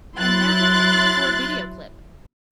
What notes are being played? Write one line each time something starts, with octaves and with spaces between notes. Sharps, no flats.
F#3 E4 C6 F#6 A6